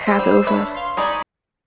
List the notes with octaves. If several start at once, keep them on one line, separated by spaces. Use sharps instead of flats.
C5 E6 C7
G3
D4 B4 C#5 E5
F5 C6
G#3 D#4 D5 G#5 B5 C#6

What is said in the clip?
gaat over